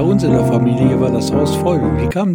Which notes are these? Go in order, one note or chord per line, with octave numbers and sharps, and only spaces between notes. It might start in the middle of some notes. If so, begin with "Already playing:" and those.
Already playing: C2 C3
C2 C3 F3 A#3
F2 D#3 G3 C4 D#4
F2 D#3 G3 C4 D#4
D#2 D#3 A#3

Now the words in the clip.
uns in der Familie war das Haus voll. Und wie kamen